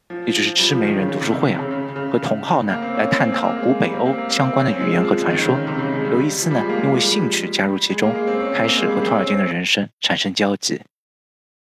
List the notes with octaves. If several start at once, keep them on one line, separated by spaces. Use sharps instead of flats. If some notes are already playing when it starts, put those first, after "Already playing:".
F3
F3
G3
F3
D#3
C#3
C#3
C3
C#3
C#3
C#3
A#3
C4
C#4
C#4
C4
A#3
A#3
G#3
G3
A#3
C4
A#3
C4
C4
C#4
C4
G#3
F3
D#3
C#3
C#3
C3
C#3
G#3
G3
F3
G3
G#3
A#3
G#3
F3
G3
G#3
A#3
G#3
C4
C#4
C4
A#3
G#3
G3
C4
C#4
C4